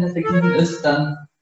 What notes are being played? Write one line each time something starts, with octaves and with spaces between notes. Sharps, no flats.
A4
C#5
A#4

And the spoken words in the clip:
Perspektiven ist, dann